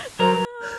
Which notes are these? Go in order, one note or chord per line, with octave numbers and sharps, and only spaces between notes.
F#3 A#4